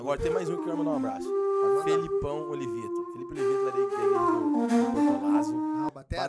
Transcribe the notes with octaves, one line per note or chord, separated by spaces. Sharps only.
A#4
G#4
G4
D#4
D4
C4
F4
G4
F4
G4
G#4
G4
F4
D#4
D4
A#3
A#3
C4
D4
C4
D4
D#4